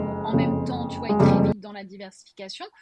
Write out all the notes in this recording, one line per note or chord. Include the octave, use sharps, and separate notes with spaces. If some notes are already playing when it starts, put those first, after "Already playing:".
Already playing: F#1 F2 G#3
F#1 F2 C#3
G#3
F#1 F2 C#3 G3